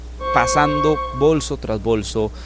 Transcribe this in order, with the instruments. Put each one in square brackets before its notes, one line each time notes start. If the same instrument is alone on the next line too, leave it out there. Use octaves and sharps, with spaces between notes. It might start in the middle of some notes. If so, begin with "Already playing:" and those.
[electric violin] C5 C#6